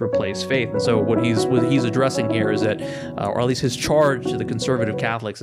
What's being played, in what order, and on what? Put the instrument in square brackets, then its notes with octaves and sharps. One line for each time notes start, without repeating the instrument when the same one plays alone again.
[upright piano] B4
F#2 C#5
F#3
G#1
F#2 B4
B3
G#1 C#4
G#1 E4
G#1 F#4
G#1 E4
F#3 E4
G#1
C#4
G#1
E4
G#1 F#4
F#4
B2 E4
F#1 C#4
E2
E2
F#1
B2
F#1 E4
F#1 F#4
E2 F#4
B2
B4
F#1
C#5
F#1
B4